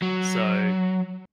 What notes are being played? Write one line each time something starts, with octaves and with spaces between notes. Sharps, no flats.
F#3